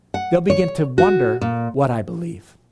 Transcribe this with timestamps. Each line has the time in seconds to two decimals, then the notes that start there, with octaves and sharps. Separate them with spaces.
0.14 F#5
0.50 C#5
0.98 F#4
1.41 A#2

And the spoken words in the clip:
they'll begin to wonder what I believe.